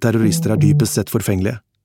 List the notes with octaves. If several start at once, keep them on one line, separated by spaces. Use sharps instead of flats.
E3
D3